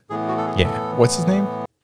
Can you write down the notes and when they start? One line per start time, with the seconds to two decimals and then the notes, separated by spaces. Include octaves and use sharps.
0.10 A2 E3 B3 G#4
0.28 F#4
0.37 A4
0.46 G#4
0.64 A4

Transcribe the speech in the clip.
yeah, what's his name?